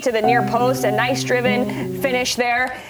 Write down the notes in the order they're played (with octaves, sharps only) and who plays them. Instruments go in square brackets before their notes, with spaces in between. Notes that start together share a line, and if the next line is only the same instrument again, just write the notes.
[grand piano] C3 F#5
G#3
C3
C3
C3
C3
C3
G#3
C3
F#3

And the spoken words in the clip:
to the near post, a nice driven finish there.